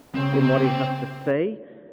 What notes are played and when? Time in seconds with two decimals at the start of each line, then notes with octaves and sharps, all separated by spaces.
0.14 C#3 C4
0.32 A#3
0.39 C4
0.57 A#3
0.63 C4